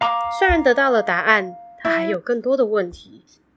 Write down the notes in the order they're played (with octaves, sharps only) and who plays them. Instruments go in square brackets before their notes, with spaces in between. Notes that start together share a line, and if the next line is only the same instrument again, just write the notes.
[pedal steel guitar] F5 A#5 D6
[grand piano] E4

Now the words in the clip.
虽然得到了答案，他还有更多的问题。